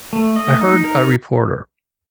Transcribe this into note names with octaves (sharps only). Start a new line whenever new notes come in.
A3
D#5
D#4
A#4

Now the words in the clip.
I heard a reporter,